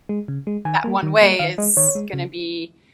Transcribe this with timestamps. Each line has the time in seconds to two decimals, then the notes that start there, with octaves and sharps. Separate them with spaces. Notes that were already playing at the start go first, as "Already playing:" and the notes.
0.09 G#3
0.28 C#3
0.47 G#3
0.65 D#3 G#5
0.84 G3 A#3
1.03 D#3
1.21 G3 A#3
1.39 D#3 F5
1.58 G#3 D#5
1.77 D#3 C#5
1.95 G#3
2.13 C#3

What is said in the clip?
one way is going to be